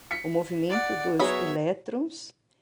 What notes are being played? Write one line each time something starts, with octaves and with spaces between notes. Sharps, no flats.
B6 C#7
D5 F#5
F#3 B3 F#4 G#4 B4 C#5 E5 B5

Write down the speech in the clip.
o movimento dos elétrons